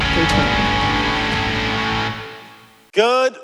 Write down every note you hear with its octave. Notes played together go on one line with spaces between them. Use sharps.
A2 C#4